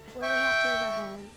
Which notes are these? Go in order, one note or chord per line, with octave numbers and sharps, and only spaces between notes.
E5 G5 C#6